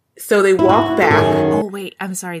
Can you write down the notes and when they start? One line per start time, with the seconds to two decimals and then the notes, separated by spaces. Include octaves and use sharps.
0.59 E4
0.69 F#4
1.02 A4
1.10 F#2 D#3 F#3 G#4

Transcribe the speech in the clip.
so they walk back. Oh wait, I'm sorry.